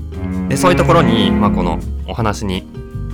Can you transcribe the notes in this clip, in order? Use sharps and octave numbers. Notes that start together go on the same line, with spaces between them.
F#2
C#3
A2 F3 G#3 B3
F2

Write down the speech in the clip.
で、そういうところに、まあ、このお話に